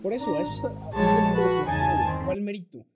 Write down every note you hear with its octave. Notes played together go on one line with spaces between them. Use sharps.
D4 A#5
G#1
A#1 F3 G#3 G4 C#5 A5
F#4 B4
E2 G2 C#3 D#4 G#5 A5
D#3 C4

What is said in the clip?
Por eso, a eso es precisamente a lo que me refiero, güey. ¿Cuál mérito?